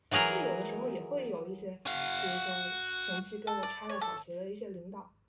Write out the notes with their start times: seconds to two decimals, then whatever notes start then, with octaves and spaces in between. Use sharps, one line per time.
0.11 E3 F#3 G#4 A#4 A#5
1.87 F#4 F5
3.47 A4
3.63 D5
3.89 C#5
4.01 A4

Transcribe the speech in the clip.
这有的时候也会有一些，比如说前期跟我穿了小鞋的一些领导，